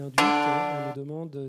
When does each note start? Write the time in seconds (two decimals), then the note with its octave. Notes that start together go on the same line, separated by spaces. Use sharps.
0.18 D3 D4